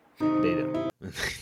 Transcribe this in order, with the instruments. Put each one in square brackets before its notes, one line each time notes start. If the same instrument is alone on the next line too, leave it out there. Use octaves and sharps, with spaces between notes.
[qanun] C3 D#3 A3 [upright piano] D#4
[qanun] C3 [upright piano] E4